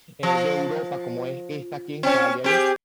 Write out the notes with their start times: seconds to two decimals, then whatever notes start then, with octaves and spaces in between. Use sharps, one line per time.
0.23 F3
2.03 C4 C#4
2.44 C4 G4 G#4